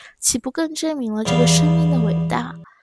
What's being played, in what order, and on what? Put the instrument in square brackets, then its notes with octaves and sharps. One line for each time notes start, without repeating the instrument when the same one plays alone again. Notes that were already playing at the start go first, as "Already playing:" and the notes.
[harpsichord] E2 G3 B3 F5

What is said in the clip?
岂不更证明了这个生命的伟大？